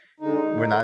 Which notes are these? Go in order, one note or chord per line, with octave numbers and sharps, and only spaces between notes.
D2 D3 G#3 D#4
D3 A#4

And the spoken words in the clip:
we're not